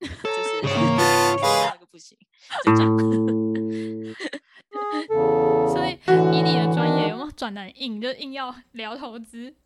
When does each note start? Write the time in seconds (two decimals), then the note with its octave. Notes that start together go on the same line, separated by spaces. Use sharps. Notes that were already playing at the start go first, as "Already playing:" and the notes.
0.25 A4 C#5 A#5
0.63 G#2 C#3 C#5 D#6
0.77 C#3 E3 A#3 C#5
0.98 B3 F4 A5
1.43 G#3 G4 G#4 A#4 B4 F5 B5
2.67 A2
4.74 G#4
5.10 E2 C#3 A4
6.08 A2 D3 E3 F#4
6.75 D#3 D4